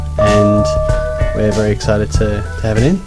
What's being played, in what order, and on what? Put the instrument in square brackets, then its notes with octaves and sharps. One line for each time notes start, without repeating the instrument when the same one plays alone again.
[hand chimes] D#5 D6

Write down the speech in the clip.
and we're very excited to, to have it in.